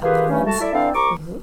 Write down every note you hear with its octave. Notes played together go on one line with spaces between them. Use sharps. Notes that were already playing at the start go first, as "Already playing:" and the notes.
A#3 F4 G4 G#4 B4
G2 A3 C#4
A3 F#4 A5
E4 A4 D5 E5
D3 E3 C4 D4 D5 F5
C2 A#5 C#6 D6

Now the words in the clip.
andere mensen. -huh.